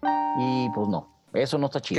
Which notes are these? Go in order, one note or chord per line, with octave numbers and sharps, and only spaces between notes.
D4 G5 A#5